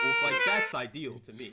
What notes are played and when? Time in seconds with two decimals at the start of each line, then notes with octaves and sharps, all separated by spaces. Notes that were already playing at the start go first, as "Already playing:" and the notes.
Already playing: A#4
0.31 C5
0.39 B4
0.48 A#4
0.55 A4